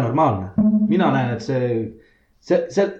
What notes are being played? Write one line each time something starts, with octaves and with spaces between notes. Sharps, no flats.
G#3 A3